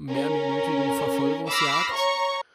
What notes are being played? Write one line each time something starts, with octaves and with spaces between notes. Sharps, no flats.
C#4 A#4
B5 D6 E6 F6 A#6 C7
C#5 A#5 C#6